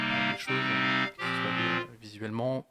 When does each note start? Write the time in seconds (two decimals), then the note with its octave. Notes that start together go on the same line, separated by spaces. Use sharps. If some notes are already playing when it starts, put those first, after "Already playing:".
Already playing: C3 G3 A#3 D#4
0.10 F5
0.46 C3 G3 C4 D#4 G5
0.83 F5
1.18 A#2 F3 C4 G4
1.56 F4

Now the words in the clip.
euh, des choses, que ce soit visuellement